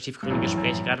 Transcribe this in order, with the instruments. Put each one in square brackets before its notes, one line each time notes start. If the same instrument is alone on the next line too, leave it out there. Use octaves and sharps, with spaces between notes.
[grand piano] G2
[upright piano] A#1 A2 E3 [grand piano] F#2
[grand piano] F#2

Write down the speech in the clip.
tiefgründigen Gespräche, gerade